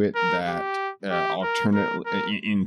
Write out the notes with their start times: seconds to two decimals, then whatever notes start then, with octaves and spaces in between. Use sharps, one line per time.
0.15 A#4
0.47 G4
1.11 G4
1.42 A#4
1.74 A#4
2.06 A#4